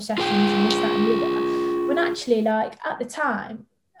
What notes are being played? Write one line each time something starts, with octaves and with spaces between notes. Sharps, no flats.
F4 G#4 G5